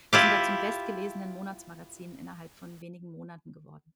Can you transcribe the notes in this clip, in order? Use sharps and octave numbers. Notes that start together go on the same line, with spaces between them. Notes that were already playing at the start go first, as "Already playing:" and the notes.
E4 F4 G4